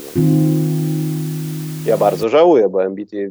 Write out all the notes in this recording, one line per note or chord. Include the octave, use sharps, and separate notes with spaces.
D#3 C4 F4